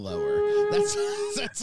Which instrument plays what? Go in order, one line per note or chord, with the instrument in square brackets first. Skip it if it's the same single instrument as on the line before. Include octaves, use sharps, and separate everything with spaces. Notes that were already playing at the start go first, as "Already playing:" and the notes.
[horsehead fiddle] G#4